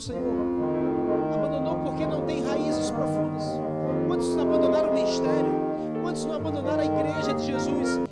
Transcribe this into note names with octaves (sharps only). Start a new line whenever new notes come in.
F2 F3
G#3
D#3 G#3
C4
D#3 G#3
G#3
F2
F3
D#2 G#3
D#3 G#3
G#3
D#3 A#3
G#3
D#2 G#3
G#3
F2 F3
A#3
C3
G#3
F2
D#3
D#2
D#3
D#3 F3
G#3
D#2
A#4
G#4
F2 A#4
A#4